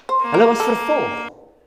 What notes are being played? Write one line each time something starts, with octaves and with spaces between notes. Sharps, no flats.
C5
A#3
A#4
A4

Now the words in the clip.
Hulle was vervolg.